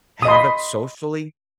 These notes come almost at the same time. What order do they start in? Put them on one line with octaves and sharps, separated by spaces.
D#6 D#5 C6 B5